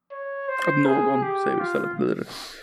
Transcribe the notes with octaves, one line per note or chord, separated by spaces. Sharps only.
C#5
C5
G#4
G4
F4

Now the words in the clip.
att någon, säger vi istället, blir